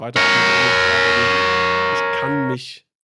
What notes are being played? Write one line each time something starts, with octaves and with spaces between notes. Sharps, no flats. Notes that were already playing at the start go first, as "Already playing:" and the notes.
A#4 C#5